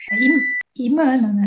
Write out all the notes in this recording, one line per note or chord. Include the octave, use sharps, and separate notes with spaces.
B6